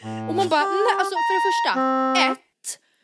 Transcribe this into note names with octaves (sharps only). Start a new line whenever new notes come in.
A2
G4
A#5
C4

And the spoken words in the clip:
Och man bara, nej alltså för det första, ett,